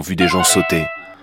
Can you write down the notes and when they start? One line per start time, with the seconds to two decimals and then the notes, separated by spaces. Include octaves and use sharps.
0.21 F5
0.30 C6
0.40 F#5
0.49 E5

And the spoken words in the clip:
vu des gens sauter,